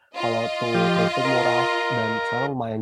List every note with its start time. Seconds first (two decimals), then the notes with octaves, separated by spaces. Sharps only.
0.16 F4 D#5
0.75 F3 G4
1.25 A#4